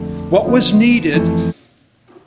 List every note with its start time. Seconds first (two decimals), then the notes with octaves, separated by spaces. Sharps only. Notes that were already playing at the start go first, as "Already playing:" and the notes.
Already playing: F2 D3 A3 D4
0.43 D3 F3 B3
1.14 F2 E3 A3